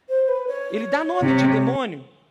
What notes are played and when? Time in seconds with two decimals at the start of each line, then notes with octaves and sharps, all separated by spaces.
0.09 C5
0.28 B4
0.47 C#5
1.22 C3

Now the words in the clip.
Ele dá nome de demônio